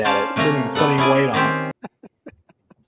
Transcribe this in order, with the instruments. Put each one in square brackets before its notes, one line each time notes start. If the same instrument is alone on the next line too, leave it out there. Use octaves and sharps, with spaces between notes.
[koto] C#4 C5 D5 F5 A5
C3 A3 A#3 C#4 A#5
A3 B3 D4 A4 F#5
C#4 E4 G#4 D5 G#5
D#3 C4 C#4 G4 C5